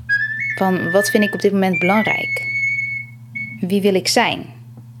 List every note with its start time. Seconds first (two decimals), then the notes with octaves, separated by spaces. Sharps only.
0.09 G#6
0.20 A6
0.31 A6
0.40 C#7
0.50 A6
1.73 D7
1.83 C#7
1.95 B6
2.06 C#7
3.35 C#7